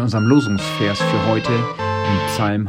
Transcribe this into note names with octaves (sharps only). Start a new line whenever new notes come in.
F6
D#3 C5 C#5
E3 A3 C4 B4 G#6
D3 D4 B4 C6
G2 A3 A4 C5
D3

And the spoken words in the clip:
unserem Losungsvers für heute in Psalm